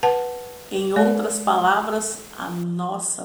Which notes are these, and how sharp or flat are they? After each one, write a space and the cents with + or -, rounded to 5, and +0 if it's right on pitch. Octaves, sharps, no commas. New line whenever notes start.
B4 -5 F#5 +0 A5 +0
G#3 +35 D5 -35